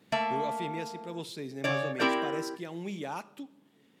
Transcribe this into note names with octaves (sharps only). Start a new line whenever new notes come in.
A3 A#3 E5
C#3 C#5 D5
C4 E4 G4 A#4 D5